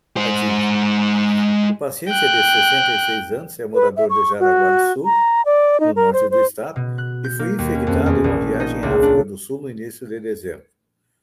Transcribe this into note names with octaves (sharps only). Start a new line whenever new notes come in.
G#3 C5
G5 F#6
B4
E5
C#6
F#4
A#5
D5
D#4
A#4
C5
C5
B2
F#6
G6
A#3
D#2
C#4
F2
E2
A#1
D#4
C#2
D4